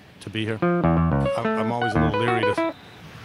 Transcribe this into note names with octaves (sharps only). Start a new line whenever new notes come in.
F3
E2
E2
C#2
C#5
A3
F#5
D#2
B4
F#4
B4
E4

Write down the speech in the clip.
to be here. I'm always a little leery to